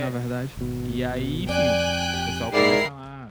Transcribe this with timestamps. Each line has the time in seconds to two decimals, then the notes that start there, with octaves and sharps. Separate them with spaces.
0.57 G#1 B2
1.49 F2 D5 G5 G#5 F#6
2.13 G4
2.53 G#2 E4 A#4 D5 C7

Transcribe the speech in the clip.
É. na verdade. E aí, enfim, o pessoal começa lá